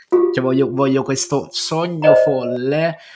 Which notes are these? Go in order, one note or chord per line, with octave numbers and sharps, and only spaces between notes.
F4 G4
C5 D5 D#5 A#5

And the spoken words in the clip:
Cioè, voglio, voglio questo sogno folle